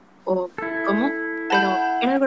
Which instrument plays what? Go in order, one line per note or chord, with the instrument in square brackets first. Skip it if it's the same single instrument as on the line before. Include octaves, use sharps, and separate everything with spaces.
[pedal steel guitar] E4 A4
[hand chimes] F#5 [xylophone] A5 B5 G6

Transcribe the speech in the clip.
o cómo, pero era algo